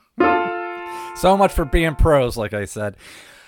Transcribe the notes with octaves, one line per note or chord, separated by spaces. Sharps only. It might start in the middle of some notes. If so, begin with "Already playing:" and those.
F4 A4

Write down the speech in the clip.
so much for being pros, like I said.